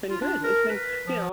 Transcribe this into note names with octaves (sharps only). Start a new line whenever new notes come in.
F4
D4
A#4
B4
F3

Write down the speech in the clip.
been good. It's been, you know,